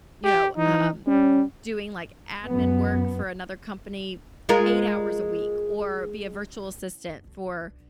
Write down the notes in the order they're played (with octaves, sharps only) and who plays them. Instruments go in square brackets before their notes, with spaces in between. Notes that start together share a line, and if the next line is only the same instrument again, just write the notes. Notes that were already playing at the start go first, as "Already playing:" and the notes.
[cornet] G4
[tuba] E3 [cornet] D#4
[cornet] G3 [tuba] C#4
[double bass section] F#2 B3
[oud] G#3 F4 A#4